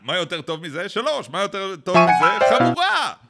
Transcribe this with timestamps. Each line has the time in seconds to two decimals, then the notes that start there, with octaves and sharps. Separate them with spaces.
1.94 F3 E5 G#5 C#6 D#7
2.07 F#5 G#5 C#7
2.21 G#5 B5 E6 F6
2.41 C5 D5 E5 G5
2.60 B2 E4 F5